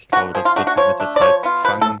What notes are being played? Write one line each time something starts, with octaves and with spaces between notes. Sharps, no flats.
B3 D4 F#4
F3 G#4
F4
A3 D4 F#4
F#4
F3 C#5
A3 D4
D5
F3 C#5
B3 F4
F3 B4
A4